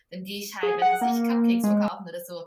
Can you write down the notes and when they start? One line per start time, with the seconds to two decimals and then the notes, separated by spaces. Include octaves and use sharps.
0.63 G#4
0.82 F#5
1.01 A#3
1.64 G#3